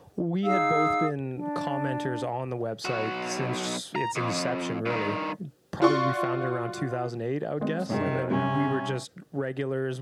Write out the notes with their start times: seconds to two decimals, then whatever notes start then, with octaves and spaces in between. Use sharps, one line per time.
0.43 D#4 G#4 F5 E6
1.35 D4
2.85 B1 F#4
3.96 A#5
4.16 F2
4.86 G2 D#3
5.82 F4 F#4 D5 C6 C#6
7.60 D#3 G#3 C4
7.90 G2 C3 D#3 G#4
8.30 G2 C3 C#4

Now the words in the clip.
We had both been commenters on the website since its inception, really probably we found it around 2008, I would guess. Something and like then that, yeah. we were just regulars.